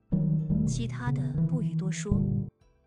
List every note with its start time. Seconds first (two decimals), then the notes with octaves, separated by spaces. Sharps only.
0.12 D#3 F#3 G3
0.49 E1 D#3 G3 A3
0.66 B2
1.07 C#3 B3
1.34 D#3 E3
2.11 G2 A#2 D3 G3